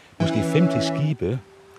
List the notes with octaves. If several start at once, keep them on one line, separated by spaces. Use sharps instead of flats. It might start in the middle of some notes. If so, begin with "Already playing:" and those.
E3 C#4